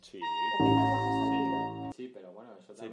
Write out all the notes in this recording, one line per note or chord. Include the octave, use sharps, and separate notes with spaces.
A#5
A1